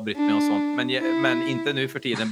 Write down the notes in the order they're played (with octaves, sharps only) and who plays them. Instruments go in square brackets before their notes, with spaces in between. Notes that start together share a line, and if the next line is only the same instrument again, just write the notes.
[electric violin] D4
E4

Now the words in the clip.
brytt mig om sånt, men, jag, men inte nu för tiden